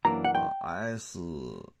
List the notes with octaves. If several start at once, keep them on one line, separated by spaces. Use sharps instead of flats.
F#2 E3 A#3 D4 A#5
F#5
G5